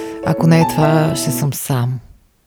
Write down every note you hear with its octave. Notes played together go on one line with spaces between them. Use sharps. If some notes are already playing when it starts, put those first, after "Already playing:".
Already playing: E4 A4
C#5
B2
G#5
A5
G#5
E4 E5
B2